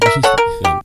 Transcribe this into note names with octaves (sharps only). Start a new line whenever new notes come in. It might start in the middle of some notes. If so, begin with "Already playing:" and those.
A#4 E5
A4 C#5 F#5
A#4
G4